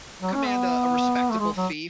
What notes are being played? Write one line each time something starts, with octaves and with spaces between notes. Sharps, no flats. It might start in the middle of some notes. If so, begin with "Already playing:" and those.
F#3
C#4
B3
A3
G#3
F#3